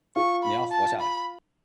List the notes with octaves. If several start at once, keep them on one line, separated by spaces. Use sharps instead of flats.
F4 C#6
B5
A5
B5